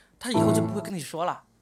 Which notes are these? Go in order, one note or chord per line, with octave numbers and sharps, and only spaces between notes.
A2 E3 A3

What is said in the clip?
他以后就不会跟你说了。